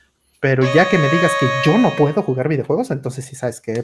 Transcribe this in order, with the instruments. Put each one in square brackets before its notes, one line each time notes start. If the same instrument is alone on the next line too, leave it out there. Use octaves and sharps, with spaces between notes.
[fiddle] C#5 D#5